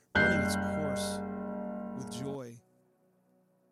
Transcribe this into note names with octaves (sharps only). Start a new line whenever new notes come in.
F#1 G3 F#6 G6 C7